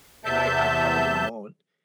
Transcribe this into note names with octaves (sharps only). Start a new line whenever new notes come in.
E2 C3 E5 A5 G6